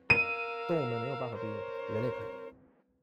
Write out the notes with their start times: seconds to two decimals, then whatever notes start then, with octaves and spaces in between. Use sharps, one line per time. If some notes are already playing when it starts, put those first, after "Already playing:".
0.10 A#4 F5 E6 D#7
1.35 A#4 C5 C#5